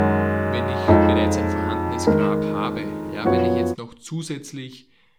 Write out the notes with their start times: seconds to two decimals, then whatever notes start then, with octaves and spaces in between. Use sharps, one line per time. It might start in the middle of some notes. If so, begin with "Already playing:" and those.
Already playing: F#2 D#3 G#3 D#4 F#4
0.88 F2 F3 G#3 D#4
2.07 D#3 G#3 D#4 A#4
3.25 F#2 F3 B3 F#4 C#5